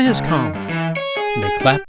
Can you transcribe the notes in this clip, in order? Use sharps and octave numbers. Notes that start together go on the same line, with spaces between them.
C#2
D#3
G2
E3
C#5
G#4
G#4
G4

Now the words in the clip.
has come! And they clapped